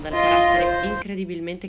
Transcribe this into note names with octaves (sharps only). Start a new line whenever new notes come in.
F4 D#5
C5